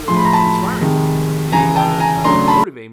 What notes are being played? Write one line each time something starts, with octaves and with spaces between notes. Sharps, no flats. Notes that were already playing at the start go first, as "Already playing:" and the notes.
A2 F3 G#3 C6
B5
A#5
A5 B5
C3 D#3 G#3
C#3 E3 G#3 G#5 A#5
G5 A5
G#5 A#5
C#3 F#3 A3 D4 A#5 C6
A5 B5